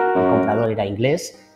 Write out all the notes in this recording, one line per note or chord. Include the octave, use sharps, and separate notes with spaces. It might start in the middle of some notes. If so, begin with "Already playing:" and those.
Already playing: F#4 A#4
F#2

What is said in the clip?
el comprador era inglés